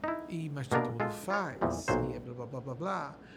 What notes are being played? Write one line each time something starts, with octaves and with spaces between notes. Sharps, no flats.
D#4 E4
B2 A#3 B3 D4 A#4
G#3 F4 A4
F4 C#5
E2 A#2 E3 F3 G3
B1 A#2 F#3 C5